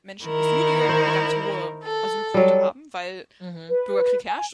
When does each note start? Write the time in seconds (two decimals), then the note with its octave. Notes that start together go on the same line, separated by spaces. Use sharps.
0.24 D#3 E4 A#4
0.89 C5
1.83 A4
2.34 F#3 G3
3.70 B4
4.28 G#5